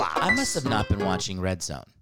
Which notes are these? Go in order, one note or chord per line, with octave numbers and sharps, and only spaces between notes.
C4 F4 C#5
B6
F2 G#2 C#3
C5
B1 F#2 G#4